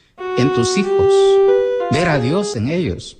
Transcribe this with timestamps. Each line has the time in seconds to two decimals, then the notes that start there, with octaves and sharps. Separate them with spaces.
0.19 F#4
0.84 G4
1.48 B4
1.80 F4
2.13 G#4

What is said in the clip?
en tus hijos, ver a Dios en ellos.